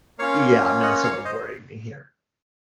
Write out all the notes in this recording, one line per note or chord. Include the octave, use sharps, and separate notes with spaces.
A#3 C#4 F4 C#5 F5
D#5 F#5
C#5 F5
C5 D#5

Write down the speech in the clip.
yeah, Minnesota's worrying me here.